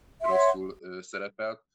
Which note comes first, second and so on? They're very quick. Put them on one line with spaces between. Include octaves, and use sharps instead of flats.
E5 C6 C#5 F#5